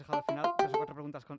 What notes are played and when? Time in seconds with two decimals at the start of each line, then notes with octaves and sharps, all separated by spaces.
0.13 D4
0.29 E4
0.44 F4
0.59 G4
0.74 A4